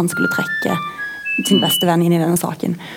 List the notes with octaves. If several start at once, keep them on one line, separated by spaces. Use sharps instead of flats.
F6
A6
D6
G#6
E7
F#7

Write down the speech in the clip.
han skulle trekke sin mm. beste venn inn i denne saken.